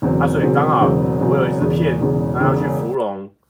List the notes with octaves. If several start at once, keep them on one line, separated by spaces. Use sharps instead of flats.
E1 E2 C#3 F#3 C4
E1 E2 C#3 F#3 C4
E1 E2 C#3 F#3 C4
E1 E2 C#3 F#3 C4
E1 E2 C#3
E1 E2 C#3
E1 E2 C#3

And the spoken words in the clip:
啊。所以刚好我有一支片，那要去芙蓉，